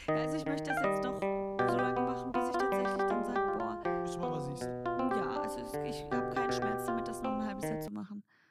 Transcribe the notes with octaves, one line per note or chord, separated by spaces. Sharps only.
D#3 D#5
D#3
G5
F5
G3 D#5
G3
B2 G4
F4
G4
B3
B3 F4
F4
G4
G3
G4
G4
G#3 F4
G4
F4
F4
F3 G4
B3
B2
F4
C4
G4
D4
D3
B2 G4
G4
B2
G4
F4
C4
D#3